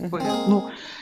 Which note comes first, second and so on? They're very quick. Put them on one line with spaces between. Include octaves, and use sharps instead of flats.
C4 G#3 G#4 A#3